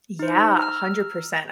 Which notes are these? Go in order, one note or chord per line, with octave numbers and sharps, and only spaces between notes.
D#4 C5
A#5 E6 F6